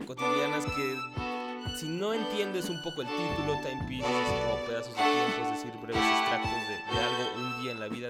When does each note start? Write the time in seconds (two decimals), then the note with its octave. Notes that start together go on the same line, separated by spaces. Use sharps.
0.19 B3 D4 A4 D6
0.66 E6
1.14 B3 F#4 A4
1.62 F#6
2.10 B3 D4 A4 G6
2.58 F#6
3.06 D4 F#4 A4 A5
4.01 B3 F#4 A4 D5
4.97 A3 D4 A4 F#5
5.93 A3 E4 G4 F#5
6.41 A5
6.88 B3 F#4 A4 G6
7.37 E6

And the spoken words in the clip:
cotidianas que si no entiendes un poco el título, time pieces, así como pedazos de tiempo, es decir, breves extractos de, de algo o un día en la vida